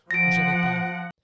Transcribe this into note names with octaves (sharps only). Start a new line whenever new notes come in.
F3 F#5 A#6 D7